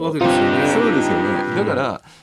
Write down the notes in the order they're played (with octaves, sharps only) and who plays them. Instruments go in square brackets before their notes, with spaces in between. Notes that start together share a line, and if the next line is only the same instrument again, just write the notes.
[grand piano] G1 C3 C5 [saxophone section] G2 [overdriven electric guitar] D#4 G4 [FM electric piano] F4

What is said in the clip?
わけですよね。そうですよね。だから、